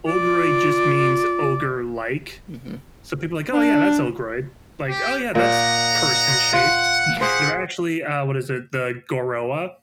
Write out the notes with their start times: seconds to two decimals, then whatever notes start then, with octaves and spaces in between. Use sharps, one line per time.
0.08 F4 D5
3.52 D4
4.89 G4
5.35 A#2 D5 D#5 F#5 A#5
6.53 F4 F#5
7.21 G4 G#4 C5 F#5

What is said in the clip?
Ogroid just means ogre like. Mhm. So people are like, oh, yeah, that's Ogroid. Like, oh, yeah, that's person shaped. They're actually, uh, what is it, the Goroa.